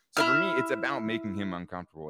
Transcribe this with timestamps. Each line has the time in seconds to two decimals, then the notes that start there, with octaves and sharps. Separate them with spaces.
0.17 E4 E5 F6